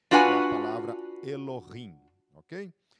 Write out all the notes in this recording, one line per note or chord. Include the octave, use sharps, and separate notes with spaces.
D4 F4 F#4 B4 F#5 G#5